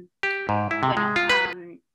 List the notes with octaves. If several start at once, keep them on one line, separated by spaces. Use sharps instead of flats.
G4
G#2
E4
C3
G#3
F4
B4